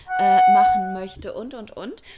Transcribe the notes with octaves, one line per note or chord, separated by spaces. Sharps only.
F#5